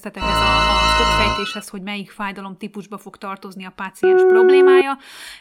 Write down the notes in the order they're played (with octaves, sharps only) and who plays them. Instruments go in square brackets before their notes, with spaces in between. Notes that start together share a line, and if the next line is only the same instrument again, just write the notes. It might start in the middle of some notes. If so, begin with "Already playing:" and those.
[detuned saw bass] A1 [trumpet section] D#5 A#5 C6 [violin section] E6 F#6
[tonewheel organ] F#4